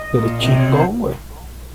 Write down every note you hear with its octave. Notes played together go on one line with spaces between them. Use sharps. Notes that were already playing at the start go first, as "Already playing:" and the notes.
Already playing: D#5
A#2
C3 D#5
C#5
C5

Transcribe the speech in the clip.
Pero chingón, güey.